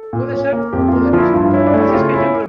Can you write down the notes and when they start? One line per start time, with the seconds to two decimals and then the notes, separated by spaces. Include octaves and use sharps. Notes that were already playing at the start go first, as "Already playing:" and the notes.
Already playing: A4
0.13 A#2
0.33 C#4
0.53 A#3
0.73 F2 G4
0.88 A#3 F4
1.03 D4
1.13 F3 F4
1.18 E4
1.33 G2 F4
1.45 F4
1.53 C#4 E4
1.67 D4
1.73 A3 E4
1.89 G4
1.94 C#3 F4
2.14 C#4 E4